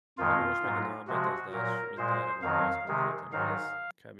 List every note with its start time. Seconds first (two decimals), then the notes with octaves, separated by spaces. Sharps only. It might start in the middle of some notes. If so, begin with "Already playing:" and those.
0.18 F2 D#3 G#3 F4
0.63 G#2 F#3
1.07 C3 F3 G#3 F#4
1.53 A#2 F#3 A#4
1.98 A#2 G#3 C5
2.42 F2 D#3 F#3 F5
2.88 C3 D#3 G#3
3.33 G#2 D#3 F#3 F5